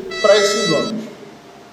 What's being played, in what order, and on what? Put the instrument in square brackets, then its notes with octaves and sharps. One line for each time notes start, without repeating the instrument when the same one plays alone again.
[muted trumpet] E5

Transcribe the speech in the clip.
para esses homens.